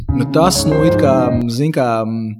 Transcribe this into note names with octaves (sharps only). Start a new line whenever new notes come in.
C#3
C#3
C#2
G#2 C#5
F3 C5
G#2
G#2
C#3 D#5